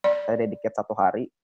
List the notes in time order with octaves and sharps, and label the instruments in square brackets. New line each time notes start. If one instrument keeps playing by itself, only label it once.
[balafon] D5